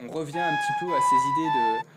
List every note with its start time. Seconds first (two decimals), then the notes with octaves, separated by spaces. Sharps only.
0.35 G#5
0.90 B5
1.45 A5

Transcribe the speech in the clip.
On revient un petit peu à ces idées de,